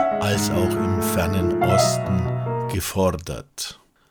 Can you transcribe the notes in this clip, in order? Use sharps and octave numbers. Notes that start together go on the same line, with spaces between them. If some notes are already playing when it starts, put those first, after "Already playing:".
Already playing: C#4 E5 F#5
G#3
G#2
F3
A3
A3
A3
F3
B2 F5
E5
F#3 D#5 F5
B2
B2
A#3